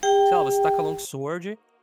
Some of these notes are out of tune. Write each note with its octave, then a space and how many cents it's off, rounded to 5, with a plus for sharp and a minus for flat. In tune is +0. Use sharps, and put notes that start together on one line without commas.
G4 +45 G5 +0